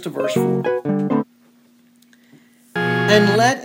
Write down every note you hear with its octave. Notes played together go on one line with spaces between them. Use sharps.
C5 D#5
C#3 F#3 A#3 F#4 A#4
F#4 B4 G#5
D3 G3
D3 A3 B3 C4 C5
B2 F3 G#4 C#6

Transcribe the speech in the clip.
to verse 4. And let